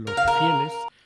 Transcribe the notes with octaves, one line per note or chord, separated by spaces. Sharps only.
A#4
F5
A#4